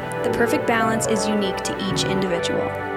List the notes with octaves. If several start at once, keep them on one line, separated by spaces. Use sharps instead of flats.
A2 F#3 A#4
C5
F5
D#5
C#5
D#5
D#2 C#3 F#3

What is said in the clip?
The perfect balance is unique to each individual.